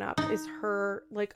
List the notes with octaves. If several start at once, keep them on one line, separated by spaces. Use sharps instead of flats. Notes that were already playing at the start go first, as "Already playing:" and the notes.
D#4